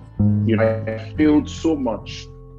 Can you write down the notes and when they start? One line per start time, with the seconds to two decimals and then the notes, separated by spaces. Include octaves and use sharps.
0.19 G#2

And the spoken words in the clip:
you know, I failed so much.